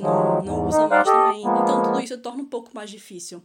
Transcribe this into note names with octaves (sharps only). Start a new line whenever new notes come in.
D#3 F3 F#3 G#3
E2 G#2
D#3 D#4
G3 D#4 C5 D5 F5 F#5
G4 A4 D#5
F3 G#3 A#3 B3